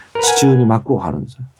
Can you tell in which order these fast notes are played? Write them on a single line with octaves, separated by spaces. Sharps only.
A#4 B4 F#5 G#5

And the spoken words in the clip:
地中に膜を張るんですよ。